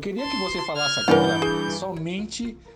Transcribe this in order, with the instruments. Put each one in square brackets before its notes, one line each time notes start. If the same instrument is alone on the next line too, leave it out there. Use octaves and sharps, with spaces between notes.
[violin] A5 C6
F6 G#6
[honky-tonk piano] G2 E3 [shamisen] A#4 D5 F#5 [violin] G6
[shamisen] G#4